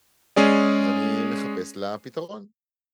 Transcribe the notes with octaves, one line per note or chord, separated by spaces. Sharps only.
G#3 C#4 G#4 D5